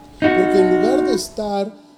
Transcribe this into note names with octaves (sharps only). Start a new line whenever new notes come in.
D#4 F#4